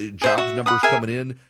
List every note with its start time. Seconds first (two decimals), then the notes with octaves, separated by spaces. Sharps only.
0.21 G#4 C5 E5
0.38 F#4 E5
0.66 F#5 B5 D#6
0.83 G#4 A#4 E5 G#5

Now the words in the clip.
jobs numbers coming in.